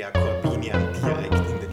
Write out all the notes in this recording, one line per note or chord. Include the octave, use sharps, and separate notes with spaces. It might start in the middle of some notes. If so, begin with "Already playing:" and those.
F2 C#5
C3 D#3
F2 B4
C3 D#3
F2 A#4